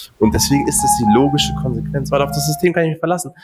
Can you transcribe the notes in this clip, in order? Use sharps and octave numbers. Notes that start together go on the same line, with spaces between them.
D2 D3 F#3 A3 A#5
A5
G#5
A5
G#5
G#5
G5
C2 C3 D#3 G#3
F5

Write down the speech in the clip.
Und deswegen ist das die logische Konsequenz, weil auf das System kann ich mich verlassen.